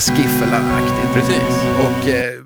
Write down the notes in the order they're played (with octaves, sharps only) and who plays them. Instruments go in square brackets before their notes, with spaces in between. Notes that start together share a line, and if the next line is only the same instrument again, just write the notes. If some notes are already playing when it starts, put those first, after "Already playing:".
[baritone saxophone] B2 [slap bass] D3 G#3 [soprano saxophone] G5
[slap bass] B1 G2 C#3 [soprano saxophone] C#5
[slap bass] F1 A3 C4
F#2 C4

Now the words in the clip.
skiffelaktigt. Precis. Och, eh,